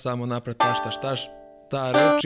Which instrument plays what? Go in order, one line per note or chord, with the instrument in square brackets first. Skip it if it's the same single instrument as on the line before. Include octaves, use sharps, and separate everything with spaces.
[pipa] A3 D4 G4
[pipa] C4 G4 [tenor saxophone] D4